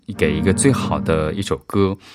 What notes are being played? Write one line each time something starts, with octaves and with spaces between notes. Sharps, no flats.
F#2 A2 C#3 G3 A#3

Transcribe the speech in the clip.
给一个最好的一首歌，